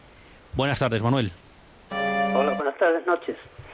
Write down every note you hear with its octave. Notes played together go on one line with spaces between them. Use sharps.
C#3 G3 D5 F5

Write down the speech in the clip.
Buenas tardes, Manuel. Hola, buenas tardes, noches.